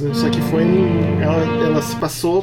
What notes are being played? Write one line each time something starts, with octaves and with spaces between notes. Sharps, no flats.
G1 G2 D3 F3 A#3
A3
A#3